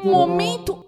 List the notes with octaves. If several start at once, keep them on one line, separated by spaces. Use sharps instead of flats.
G3
C#3
F3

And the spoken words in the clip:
momento